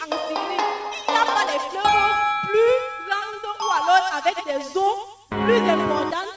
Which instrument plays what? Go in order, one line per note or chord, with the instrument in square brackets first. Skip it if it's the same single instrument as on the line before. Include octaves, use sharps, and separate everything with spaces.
[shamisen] D#5
G4
G#4
D4
C4
[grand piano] G#5 [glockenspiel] E6 D7
[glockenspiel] A5 C#6
[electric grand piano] G#2 [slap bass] G#3 [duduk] C#4 [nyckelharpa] F#4
[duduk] D#4